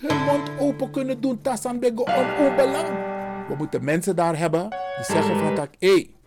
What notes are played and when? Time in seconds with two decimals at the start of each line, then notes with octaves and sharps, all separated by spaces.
0.10 D3 E4
2.07 B1 G3 B4 F5 F#5
4.72 C#5 F#5
5.10 G#2 G3 G#3 A4 A#4
5.32 B4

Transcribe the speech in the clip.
hun mond open kunnen doen tassan om uw belang. We moeten mensen daar hebben die zeggen van tak, hey,